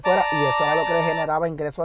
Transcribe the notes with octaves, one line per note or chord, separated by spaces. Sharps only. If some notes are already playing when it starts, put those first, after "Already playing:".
D5 A5 A#5 D6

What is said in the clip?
fuera y eso era lo que le generaba ingreso